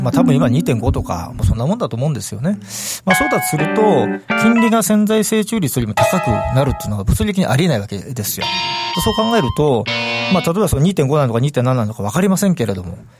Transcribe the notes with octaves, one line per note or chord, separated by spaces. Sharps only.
B3 C#4
F#5 G#5 C6
F#3 G3 D4 G4
A3 G4 D5 F5
E5 B5
D#5 E5 G#5 A5
E4 F4 A#5
C6
A#2 B3